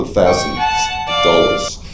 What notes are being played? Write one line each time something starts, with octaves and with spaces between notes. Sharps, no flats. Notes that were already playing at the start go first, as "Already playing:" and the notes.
G5 C#6
F#5 A5
D5 F5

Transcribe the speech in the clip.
of thousands of dollars,